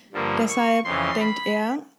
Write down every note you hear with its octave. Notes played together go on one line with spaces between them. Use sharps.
G2 D3 F3 A#3
C#6
F2 C#3 E3 C6
B5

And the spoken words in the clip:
Deshalb denkt er,